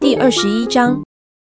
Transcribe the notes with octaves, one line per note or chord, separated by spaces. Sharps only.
D#4 G4 B4 C5 D5
D#3 A4 G#5 C#7
F4 D6 F6 A#6
C4 G#4
D#3 G3 D4 C6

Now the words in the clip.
第二十一章，